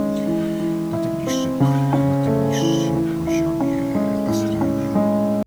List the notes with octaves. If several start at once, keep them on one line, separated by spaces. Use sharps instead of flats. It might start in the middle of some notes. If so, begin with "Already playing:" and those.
Already playing: D#3 G#3 C#4
E3
E3
E4
C4
C#3
C#4
A3
E3
E3
E4
C#4
G#3
A2
C#4
G#3